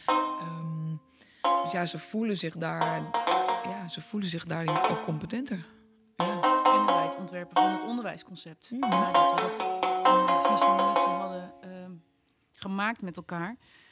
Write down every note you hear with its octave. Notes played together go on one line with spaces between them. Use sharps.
C4 D#4
C#4 F4
A#3
A#3
F3
F#3
A#3
F3
F#3
A3
F3
C4 D#4
C4 D#4
C#4 F4
D#4 F#4
F#4
C#4 F4
C#4 F4
A3
F#3
F#3
C4 D#4
C#4 F4
C#4 F4
C#4 F4
C#4 F4
C#4 F4